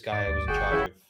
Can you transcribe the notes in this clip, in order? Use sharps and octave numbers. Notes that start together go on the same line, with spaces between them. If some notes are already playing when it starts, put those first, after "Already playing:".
G#2 D5
D2
G1 F#4 G#4 G5
C#3 E3 E4